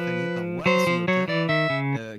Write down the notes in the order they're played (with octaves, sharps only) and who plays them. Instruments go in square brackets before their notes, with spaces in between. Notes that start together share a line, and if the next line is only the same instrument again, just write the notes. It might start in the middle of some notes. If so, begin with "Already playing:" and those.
Already playing: [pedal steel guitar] F3 [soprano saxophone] B4
[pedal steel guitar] F#3 [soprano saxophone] C5
[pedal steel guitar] F3
[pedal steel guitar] F#3 [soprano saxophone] C#5
[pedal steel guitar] E3 [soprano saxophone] D5
[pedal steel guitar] D#3 [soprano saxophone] E5
[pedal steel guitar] C#3